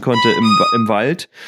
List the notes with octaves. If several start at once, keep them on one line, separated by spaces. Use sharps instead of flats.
B5
D#6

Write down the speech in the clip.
konnte im, im Wald,